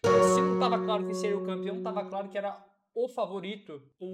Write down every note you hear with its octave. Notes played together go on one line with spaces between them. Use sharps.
F#3 A#4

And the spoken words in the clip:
Se não tava claro que seria o campeão, tava claro que era o favorito, ou